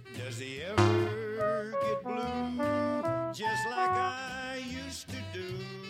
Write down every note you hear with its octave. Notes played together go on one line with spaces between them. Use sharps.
G#2 F4
D#5
C#5
B3
D4
E4
A5
F#4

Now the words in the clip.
Does he ever get blue just like I used to do?